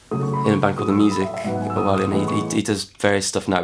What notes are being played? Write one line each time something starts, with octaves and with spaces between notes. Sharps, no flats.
C#3 F#3 A3 D#6
C#6
B5
C#6
A2 F#3 A3 D#6
E6
D#6
B5
E5
E5
G#2 F#3 B3 E5
F#5
G#5
E6
D#6
D#6
A2 E3 G#3 B3
C#6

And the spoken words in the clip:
in a band called The Music a while, and he, he he does various stuff now.